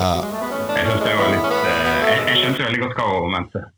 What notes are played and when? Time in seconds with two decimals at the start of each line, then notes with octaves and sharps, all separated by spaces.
0.13 F#3
0.21 G#3
0.31 A3
0.41 B3
0.50 A2 E3 C#4
0.66 D4
0.83 C#4
0.99 G#3
1.16 A2 E3 B3
1.41 C#4
1.50 B3
1.83 B2 B3
2.00 A3
2.17 G#3
2.34 F#3